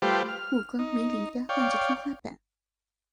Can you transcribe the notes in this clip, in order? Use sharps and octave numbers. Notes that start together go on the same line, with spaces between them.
G3 A3 F4 G4 B4 C5
F6
D#4
C#5 D5 F5 G5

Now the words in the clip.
目光迷离的望着天花板。